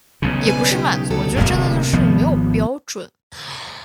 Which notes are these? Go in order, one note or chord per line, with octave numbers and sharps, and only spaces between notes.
B1 C#3
B4 D5 G#5
D#4 G4
D2 F#3 A4
D1 G#1 E2 A2 C3 A#3
G#1 F3 B3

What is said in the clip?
也不是满足，我觉得真的就是没有标准，